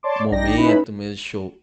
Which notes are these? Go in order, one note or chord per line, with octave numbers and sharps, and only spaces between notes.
C#5 D5 A5 C6 D6
A#1 D4 D#4 D5 G5 A#6
C#4 D#4 E4 B4 B5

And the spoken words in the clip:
momento, mesmo show.